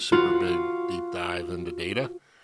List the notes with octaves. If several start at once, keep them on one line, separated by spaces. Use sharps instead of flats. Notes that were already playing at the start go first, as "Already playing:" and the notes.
F4 F#4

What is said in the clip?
super big deep dive into data